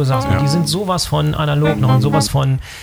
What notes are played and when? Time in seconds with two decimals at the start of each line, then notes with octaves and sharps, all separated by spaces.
0.12 C4
0.21 G#2 C#4
1.64 G#2 D4
1.88 C4
2.12 C#4